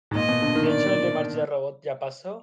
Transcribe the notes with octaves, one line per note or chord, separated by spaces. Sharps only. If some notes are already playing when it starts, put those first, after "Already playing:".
G#2
A#2 D#5
B2
D3
D#3
D5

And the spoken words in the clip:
De hecho, el de March de Robot ya pasó.